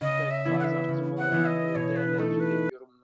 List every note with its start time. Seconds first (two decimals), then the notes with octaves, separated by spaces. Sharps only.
0.01 C#3 D#5
0.31 E5
0.45 E3 B3 E4
0.60 F#5
0.64 E5
0.88 C#3
1.18 F#5
1.32 E3 B3 E4
1.45 D#5
1.75 B2 C#5
1.96 B4
2.18 A3 D#4 A4
2.40 B4